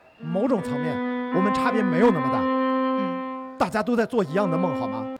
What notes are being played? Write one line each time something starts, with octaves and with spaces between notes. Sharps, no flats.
A#3
B3
C4
B3
C4
C4